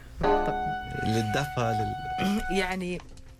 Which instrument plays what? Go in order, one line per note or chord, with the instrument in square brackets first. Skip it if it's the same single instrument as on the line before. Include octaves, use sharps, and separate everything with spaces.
[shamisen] G#3 D4 F4 [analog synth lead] F#5